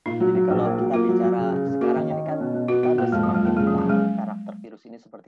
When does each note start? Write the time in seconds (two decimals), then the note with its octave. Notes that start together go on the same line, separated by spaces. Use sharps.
0.06 A#2 D#4
0.20 F#3
0.35 F#3
0.50 A#1
0.65 A#3
0.79 F#3
0.93 A#3 F4
1.09 F#3
1.23 F#3
1.38 C#3
1.52 C#3
1.67 C#3
1.81 A#3 F#4
1.96 D#3
2.10 D#3
2.25 C#4
2.40 B2
2.54 B2
2.68 B3 F#4
2.83 B3 F#4
2.98 A#2 A#3
3.12 F2 G#3
3.23 F#3
3.28 F2
3.34 G#3
3.43 F2 A#3
3.56 C#3 G#3
3.67 F3
3.72 C#3
3.78 F#3
3.86 C#3 G#3